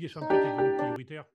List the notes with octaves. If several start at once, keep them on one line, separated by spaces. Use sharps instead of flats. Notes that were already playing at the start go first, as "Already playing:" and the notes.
D#4
D4 G4
G4
D4